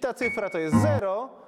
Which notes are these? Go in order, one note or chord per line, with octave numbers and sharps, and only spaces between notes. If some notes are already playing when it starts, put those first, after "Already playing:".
C#7
G#2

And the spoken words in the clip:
ta cyfra to jest 0,